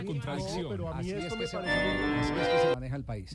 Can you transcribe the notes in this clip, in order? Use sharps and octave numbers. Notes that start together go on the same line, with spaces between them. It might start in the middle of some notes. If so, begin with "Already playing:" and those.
F5
G1 B2 D#3 D4 D#4 A6
D3
F4 B4 C5 D#5 F5 G5